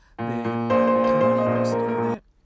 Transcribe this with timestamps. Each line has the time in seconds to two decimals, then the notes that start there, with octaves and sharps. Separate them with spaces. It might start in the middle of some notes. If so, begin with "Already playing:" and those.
0.19 A#2
0.44 A#2
0.70 A#1 C5
0.87 C5
0.95 A#2
1.04 C5
1.21 A#1 C5
1.38 D#5
1.46 A#1
1.55 C5
1.72 A#2 A#4
1.89 A#4
1.97 A#2